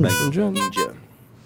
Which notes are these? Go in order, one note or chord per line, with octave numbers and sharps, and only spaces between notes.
B4
C#5
C5
C5